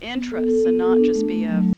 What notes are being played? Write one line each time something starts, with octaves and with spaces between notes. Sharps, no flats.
B3
A4
A4
B3
A4
D4
A3
A3
F#3